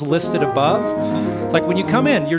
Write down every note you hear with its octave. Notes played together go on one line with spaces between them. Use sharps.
F3
G#3
G4
A#2
G#3
D#4
G#2
G#2
F3
A#3
D#4
G2
D#3
G#3
D#4